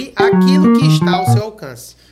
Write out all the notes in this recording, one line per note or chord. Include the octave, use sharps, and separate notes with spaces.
G4
F#3
A#3
D#3
F3
F#5
A#2